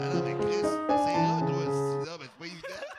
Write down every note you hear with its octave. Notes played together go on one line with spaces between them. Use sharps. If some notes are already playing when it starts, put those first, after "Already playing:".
Already playing: C#3 F#5
F3
G#3
D#4
D4 G#5
E3 A5
C#3
C#3